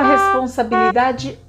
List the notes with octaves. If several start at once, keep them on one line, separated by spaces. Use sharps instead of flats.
G4
F#4